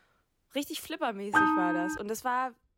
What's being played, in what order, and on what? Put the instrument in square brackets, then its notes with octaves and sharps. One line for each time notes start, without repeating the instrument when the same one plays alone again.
[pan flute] D#4 [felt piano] A5 D#6 G6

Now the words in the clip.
Richtig flippermäßig war das. Und das war